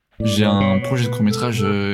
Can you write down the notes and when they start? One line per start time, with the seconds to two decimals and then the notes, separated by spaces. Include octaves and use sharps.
0.19 A2 D5
0.40 C#5
0.52 B4
0.60 B2 C#5
0.81 C#5
1.02 B4
1.29 A4
1.56 A4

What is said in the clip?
j'ai un projet de court métrage